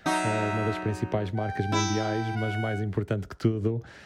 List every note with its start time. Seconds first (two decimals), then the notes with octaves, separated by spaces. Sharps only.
0.06 F#3 D#4 E5
1.36 G5
1.72 E4
2.36 F#5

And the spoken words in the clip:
Uh, uma das principais marcas mundiais, mas mais importante que tudo